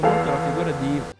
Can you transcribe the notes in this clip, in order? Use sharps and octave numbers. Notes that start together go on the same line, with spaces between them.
E2 A4 F5